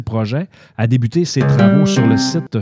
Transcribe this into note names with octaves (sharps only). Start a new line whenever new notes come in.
C#2
G3
C3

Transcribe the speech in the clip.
projet à débuter ses travaux sur le site